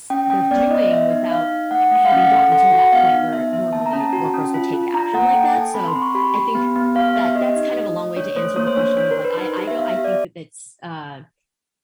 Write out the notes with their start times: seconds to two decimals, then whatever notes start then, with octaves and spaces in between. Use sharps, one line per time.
0.10 C#4 G5
0.30 C#4 G5
0.51 B3 D5
0.70 B3 D#5
0.91 B3 E5
1.11 D#4
1.31 D#4 F5
1.51 D#4
1.71 A3 F#5
1.91 A3 F#5
2.05 F5
2.12 C#4
2.20 F#5
2.32 A4
2.52 A4 F#5
2.72 F#4 F#5
2.92 B3 F5
3.13 D#4
3.33 B3 E5
3.53 B3 E5
3.73 A#3 A5
3.86 A#5
3.93 C#4
4.00 A5
4.13 F#4
4.34 C#4
4.54 F4
4.74 F4
4.94 D4 A#5
5.14 A#3 F#5
5.34 A4 G5
5.49 G#5
5.54 A4 A5
5.74 C4 B5
5.88 C6
5.95 C4
6.02 C#6
6.15 G4 B5
6.35 G4
6.55 B3
6.76 B3
6.95 G4 F5
7.15 B3 E5
7.35 G4 D#5
7.56 D#4
7.76 A3
7.96 A3
8.16 D4 C#5
8.36 A3 C5
8.56 A#3 C#5
8.67 C5
8.76 D4 C#5
8.97 D4 C5
9.11 A#4
9.17 D4
9.25 B4
9.37 D#4 C5
9.58 G4
9.67 E5
9.78 B3 F5
9.91 E5
9.98 G4
10.04 D5